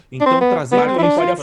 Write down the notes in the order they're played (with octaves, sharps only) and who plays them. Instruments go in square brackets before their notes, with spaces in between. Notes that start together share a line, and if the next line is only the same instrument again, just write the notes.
[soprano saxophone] D4
C4
B3
B3
C4
E4
D4
F4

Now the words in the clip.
Então trazendo o barco não pode pra...